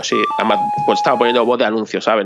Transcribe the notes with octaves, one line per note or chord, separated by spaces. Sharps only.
D6
A5
G#5
G#5
G#5
A5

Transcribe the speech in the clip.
así. Además, pues estaba poniendo voz de anuncio, ¿sabes?